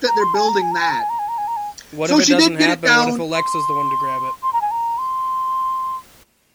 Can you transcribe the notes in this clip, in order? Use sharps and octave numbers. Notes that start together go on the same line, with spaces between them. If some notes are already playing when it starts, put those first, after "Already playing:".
A#5
C6
G#5
A#5
G#5
A#5
G#5
A#5
G#5
A#5
G#5
A#5
G#5
A#5
G#5
C6
C6
A#5
G#5
A#5
C6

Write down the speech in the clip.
that they're building that. What So if it she did doesn't happen? What if. Alexa's the one to grab it?